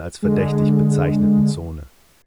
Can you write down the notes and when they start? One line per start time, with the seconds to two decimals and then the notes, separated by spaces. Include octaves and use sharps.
0.22 D3 G#3